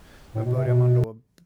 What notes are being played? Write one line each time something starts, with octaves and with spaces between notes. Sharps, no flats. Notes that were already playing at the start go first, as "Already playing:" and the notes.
A2
B2
C3
B2